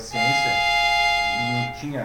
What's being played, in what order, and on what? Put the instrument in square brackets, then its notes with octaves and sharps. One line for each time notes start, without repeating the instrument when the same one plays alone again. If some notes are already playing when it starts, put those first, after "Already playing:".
[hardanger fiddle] G#4 F5